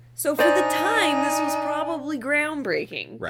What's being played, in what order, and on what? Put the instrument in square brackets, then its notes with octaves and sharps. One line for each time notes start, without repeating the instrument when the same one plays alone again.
[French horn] D4 [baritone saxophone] D#4 [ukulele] C5 D5 [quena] G#5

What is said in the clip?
So for the time, this was probably groundbreaking, Right.